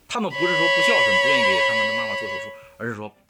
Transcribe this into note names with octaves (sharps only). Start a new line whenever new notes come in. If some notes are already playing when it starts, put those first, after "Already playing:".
C#5 B5